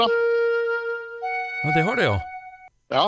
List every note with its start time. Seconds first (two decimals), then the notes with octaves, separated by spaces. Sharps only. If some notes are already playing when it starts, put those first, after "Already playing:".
0.05 A#4
1.22 F#5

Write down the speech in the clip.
da. Ja, det har det, ja. Ja,